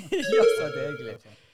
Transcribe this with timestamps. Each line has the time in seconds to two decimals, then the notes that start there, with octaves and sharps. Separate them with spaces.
0.22 C#5
0.32 A4
0.43 A#4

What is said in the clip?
ja sant, egentlig.